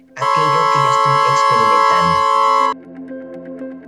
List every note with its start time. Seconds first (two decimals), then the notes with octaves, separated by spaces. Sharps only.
0.21 A4 C#5 B5 C6